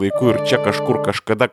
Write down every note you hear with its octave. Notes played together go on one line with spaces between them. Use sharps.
D3 G#3 D4 D5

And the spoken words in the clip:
laikų ir čia kažkur kažkada